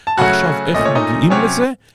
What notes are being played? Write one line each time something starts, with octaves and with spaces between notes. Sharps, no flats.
A5
C#3 F#3 A3 C#4 F#4 F#5
A#2 A3 C#4 D#5
C#5
D#4 D#5
C3 F#3 C4 C#4 C#5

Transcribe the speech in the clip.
עכשיו, איך מגיעים לזה?